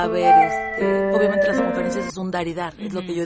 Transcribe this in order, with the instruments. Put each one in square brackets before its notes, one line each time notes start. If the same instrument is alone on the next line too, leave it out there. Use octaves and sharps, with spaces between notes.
[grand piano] A3
[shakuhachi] G5
E5
[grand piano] G3 [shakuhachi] D5
[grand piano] C4
[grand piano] A#3 [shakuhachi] C5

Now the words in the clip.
a haber este, obviamente las conferencias es un dar y dar, es lo que yo